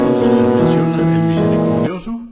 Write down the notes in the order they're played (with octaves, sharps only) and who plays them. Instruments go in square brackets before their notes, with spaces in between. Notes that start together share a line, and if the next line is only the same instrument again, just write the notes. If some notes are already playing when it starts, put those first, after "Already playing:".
Already playing: [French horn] B2 [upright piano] A#3 C#4
[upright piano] A#3
E3
E3
[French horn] A#2 [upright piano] G#3